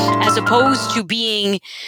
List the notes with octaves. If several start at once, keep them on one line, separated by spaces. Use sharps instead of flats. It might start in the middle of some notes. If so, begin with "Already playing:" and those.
Already playing: A2 G3 D4 F4 A5
C6
E6
F6
F6
E6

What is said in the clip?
as opposed to being